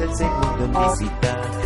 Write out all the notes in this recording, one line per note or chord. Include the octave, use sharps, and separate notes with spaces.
G3 D#4
F#3 G4